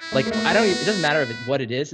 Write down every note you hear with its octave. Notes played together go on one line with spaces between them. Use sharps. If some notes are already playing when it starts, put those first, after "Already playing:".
Already playing: E4
A3
A#3
A3 F#4
B3
B3
B4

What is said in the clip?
Like I don't even, it doesn't matter if it's what it is.